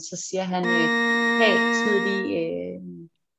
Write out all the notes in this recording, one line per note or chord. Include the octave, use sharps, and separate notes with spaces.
A#3 A#6